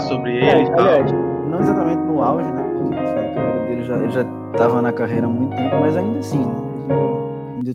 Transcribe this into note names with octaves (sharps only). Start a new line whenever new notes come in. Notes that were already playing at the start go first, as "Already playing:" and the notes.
Already playing: F1 D#2 C#3 F#3 D#5 F#5
F1 D#2 C#3 F#3 F#4 A#4
F1 D#2 C#3 F#3 F4 G#4
F2 D#3 F#3 D#4 F#4
F2 D#3 F#3 C#4
D#4 F#4
F4 G#4
F2 D#3 F#3
F5
C5 D#5
C#5 F5
F2 D#3 F#3 C5 D#5
G#1 G#2 F#3
G#1 G#2 F#3 A#4 C#5
G#1 G#2 F#3
F#5
F5
D#5
G#1 G#2 F#3 A#4 C#5
D#2 C#3 G#3
D#2 C#3 G#3 A#4 C#5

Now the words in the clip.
sobre ele? É, aliás, não exatamente no auge, né? Porque, enfim, a carreira dele já, ele já estava na carreira há muito tempo, mas ainda assim, né? Ele ainda, ainda